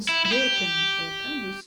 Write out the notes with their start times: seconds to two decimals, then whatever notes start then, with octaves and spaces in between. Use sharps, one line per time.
0.09 E4
0.25 E4
0.31 G4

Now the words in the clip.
spreken ook. Hè? Dus